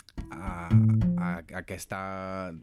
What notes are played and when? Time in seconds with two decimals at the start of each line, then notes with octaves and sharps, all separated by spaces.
0.18 E4
0.47 E4
0.70 A2
1.01 F3